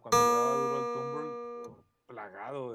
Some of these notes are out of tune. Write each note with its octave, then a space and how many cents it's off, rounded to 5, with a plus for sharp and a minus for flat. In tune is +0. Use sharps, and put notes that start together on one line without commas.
A#3 +40